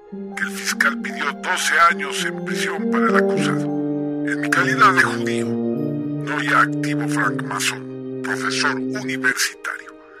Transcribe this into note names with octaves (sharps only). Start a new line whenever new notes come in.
G3
G3
A#3
G3
G3
G3
F3
G3
A#3
G3
D3
C3
A#2
A#2
D3
D3
C3
C3